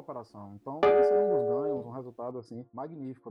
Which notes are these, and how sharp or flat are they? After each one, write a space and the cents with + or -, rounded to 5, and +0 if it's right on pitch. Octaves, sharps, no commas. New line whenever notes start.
G#4 +5 D5 +0 F#5 +0